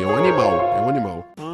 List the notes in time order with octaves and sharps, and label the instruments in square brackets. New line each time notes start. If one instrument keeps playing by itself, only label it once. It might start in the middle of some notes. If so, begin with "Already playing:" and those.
Already playing: [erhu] C#5
[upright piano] G#4
A#4
C5
F4
F4